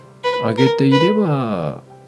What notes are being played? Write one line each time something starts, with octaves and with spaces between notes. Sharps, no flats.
B4
A#4
B4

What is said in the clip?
上げていれば